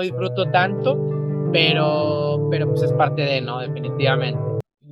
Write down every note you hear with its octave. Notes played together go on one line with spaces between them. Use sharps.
B2
D3
G3
A3
D4
G3
F3
E3
D3
D3
A2
A2
B2
B2
C3
C3
D3
C3
B2
B2
A2